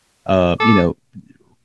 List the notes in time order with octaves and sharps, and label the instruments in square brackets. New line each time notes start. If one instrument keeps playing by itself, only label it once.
[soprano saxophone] A4 [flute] D6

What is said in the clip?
Uh, you know,